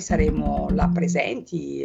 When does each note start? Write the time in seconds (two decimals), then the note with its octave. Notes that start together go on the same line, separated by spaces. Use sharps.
0.10 G#3
0.19 G3
0.28 C4
0.37 A#3
0.46 G#3
0.57 G3
0.69 G3
0.81 F3